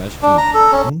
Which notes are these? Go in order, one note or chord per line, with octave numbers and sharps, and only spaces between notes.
D4
A#5
A4
C#4